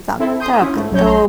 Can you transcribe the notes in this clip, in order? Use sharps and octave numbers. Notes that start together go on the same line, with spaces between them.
C4 E4 A4
C6 D#6 G6
C#4 E4 F4
G#2 A3
A#1 F#3 C#4 C#5 G6
A#5 C6